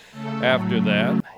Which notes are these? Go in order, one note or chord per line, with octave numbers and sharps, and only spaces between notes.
C#3 A3 A4
A2 F#3 A3
C#3 F#3 A3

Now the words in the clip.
after that.